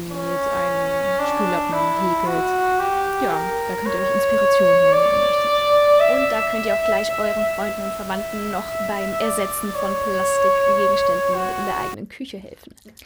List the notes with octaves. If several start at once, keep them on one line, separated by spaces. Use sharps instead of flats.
C#4
D4
E4
F#4
G4
A#4
C#5
D5
E5
E5
D5
C#5
F#4